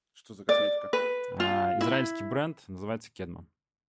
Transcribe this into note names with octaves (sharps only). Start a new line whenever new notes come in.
D5
B4
F4
E4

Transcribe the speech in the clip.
Что за косметика? А, израильский бренд, называется Кедма.